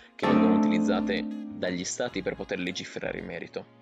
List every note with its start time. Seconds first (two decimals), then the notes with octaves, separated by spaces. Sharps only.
0.23 A3 C4 D4 D#4 A4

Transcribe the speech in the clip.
che vengono utilizzate dagli stati per poter legiferare in merito.